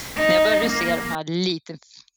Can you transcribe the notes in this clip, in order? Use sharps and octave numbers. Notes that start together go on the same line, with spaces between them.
D#4
A#3